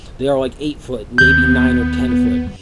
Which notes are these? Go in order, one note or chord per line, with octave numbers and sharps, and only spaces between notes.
D#2 B3 G6